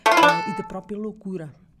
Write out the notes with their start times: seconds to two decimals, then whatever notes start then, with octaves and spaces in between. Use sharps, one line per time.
0.06 A3
0.11 F4
0.17 E4
0.23 D4
0.28 A4